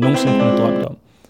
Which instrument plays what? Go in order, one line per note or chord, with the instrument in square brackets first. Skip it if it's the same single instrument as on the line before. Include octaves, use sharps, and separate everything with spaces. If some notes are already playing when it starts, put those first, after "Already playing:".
[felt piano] B3 [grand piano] E4
[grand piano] C4
[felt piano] G#3 [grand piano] C4
[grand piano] D4
[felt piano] F4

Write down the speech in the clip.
nogensinde kunne have drømt om.